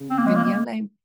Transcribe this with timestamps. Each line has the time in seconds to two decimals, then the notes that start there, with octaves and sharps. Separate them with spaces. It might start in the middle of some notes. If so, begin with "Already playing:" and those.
Already playing: C#3
0.10 C4
0.18 A#3
0.26 G#3
0.36 A#3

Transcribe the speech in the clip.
ונהיה להם